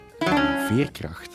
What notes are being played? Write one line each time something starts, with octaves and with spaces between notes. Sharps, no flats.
E4
F#3
D4
C#4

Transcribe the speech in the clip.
und Veerkracht